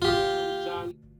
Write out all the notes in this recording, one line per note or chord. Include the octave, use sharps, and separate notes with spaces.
F4 G4